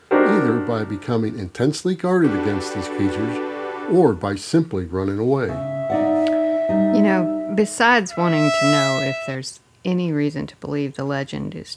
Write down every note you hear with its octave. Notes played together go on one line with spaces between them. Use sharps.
D4 D#4 F#4 G4 A#4 C5
D4 F#4 G4 A4 B4
C#3 E5
D#4 D5 F#5
G3 D#4
E5